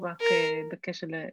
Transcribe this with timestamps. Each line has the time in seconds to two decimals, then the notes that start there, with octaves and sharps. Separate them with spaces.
0.21 A#4